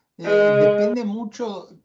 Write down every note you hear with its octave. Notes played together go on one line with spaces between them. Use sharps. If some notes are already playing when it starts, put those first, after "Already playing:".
G#3